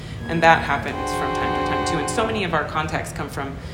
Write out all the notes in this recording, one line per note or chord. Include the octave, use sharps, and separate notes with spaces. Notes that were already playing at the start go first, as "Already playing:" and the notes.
D#2 G#6
D4 F#4 G#4 C5 F#5 G5